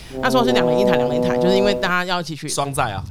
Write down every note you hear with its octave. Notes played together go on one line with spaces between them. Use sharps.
C3
B2
B2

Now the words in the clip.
那时候是两人一台，两人一台，就是因为大家要一起去双载啊。